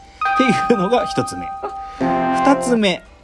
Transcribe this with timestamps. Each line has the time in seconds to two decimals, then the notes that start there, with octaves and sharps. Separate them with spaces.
0.21 G5 D#6
2.01 C3 F3 C4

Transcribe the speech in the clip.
ていうのが一つ目。二つ目。